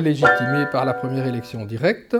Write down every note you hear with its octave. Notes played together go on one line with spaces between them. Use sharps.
B4 D5 F#5 F6 G6 A6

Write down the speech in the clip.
légitimé par la première élection directe